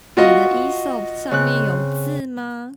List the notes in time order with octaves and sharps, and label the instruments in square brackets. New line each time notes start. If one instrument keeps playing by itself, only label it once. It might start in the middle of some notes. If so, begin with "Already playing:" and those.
[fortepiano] F4 F#4 D#5
[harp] C#3 C4 F#6